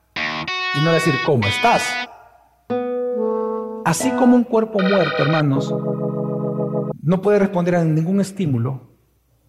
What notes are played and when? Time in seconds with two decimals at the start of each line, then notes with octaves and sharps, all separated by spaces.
0.17 D#2
0.48 F#4
1.43 B3
2.70 B3
3.12 A3
4.00 B3 E5 A5
4.79 B4 D#5 G5 D#6 F6
5.56 C#3 E3 G#3